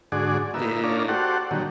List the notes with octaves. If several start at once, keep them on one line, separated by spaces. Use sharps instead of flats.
G#2 D3 F#4 G#4 D5
A#3 D#4 B4 E5
D4 D#4 A#4 C#5 D5 F5
F#4 G4 A4 C5 D5 F#5
A#2 D3 D#3 F#3 G3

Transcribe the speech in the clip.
eh,